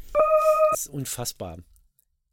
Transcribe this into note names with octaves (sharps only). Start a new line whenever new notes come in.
D5
D#5